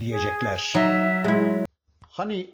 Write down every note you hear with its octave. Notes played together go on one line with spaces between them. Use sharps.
G#4
F#3 D#4 E5
G#3 E4